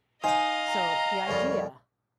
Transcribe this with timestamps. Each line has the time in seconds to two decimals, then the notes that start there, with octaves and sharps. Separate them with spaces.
0.24 D#4 C5 D#5 F5 G5 G#5 D#6
0.69 A#5
1.28 C2 F2 G3 C#5